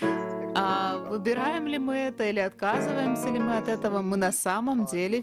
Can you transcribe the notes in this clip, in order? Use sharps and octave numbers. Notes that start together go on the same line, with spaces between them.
A2 F#3 A3 E4
C#4
A#3
G#2 D#3 F#3 A3
A3
A#3
B3
C#4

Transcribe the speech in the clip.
А выбираем ли мы это или отказываемся ли мы от этого, мы на самом деле